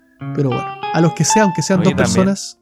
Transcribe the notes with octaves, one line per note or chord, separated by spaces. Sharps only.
C#3
G4
G#4
A5
D#3
F#2